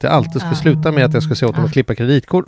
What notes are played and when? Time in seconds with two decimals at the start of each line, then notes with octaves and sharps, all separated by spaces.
0.18 E3
0.58 E3
0.64 D#3
1.55 D#3